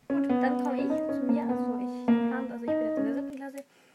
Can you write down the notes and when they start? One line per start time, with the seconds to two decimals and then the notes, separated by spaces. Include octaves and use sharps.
0.10 C#4
0.29 B3
0.79 C#4
0.90 D#4
1.09 C#4
1.29 A#3
1.49 B3
2.08 A#3
2.68 D#4
2.97 C#4